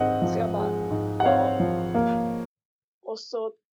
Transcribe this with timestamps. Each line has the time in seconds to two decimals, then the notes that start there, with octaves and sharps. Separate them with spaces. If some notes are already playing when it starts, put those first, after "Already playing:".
Already playing: G#2 G#3 C4 D#5 F#5
0.22 F3
0.57 G#3
0.91 G#2
1.20 F#5
1.25 C4 C#5 F5
1.60 F3
1.95 A#3